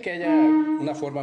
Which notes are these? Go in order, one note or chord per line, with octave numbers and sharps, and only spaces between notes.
D#4